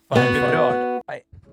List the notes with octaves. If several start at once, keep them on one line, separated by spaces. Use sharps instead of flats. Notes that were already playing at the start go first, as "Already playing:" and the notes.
B3 F#4